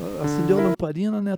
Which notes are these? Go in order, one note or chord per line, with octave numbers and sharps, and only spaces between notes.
D3
E4 A#4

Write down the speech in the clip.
acendeu a lamparina, né?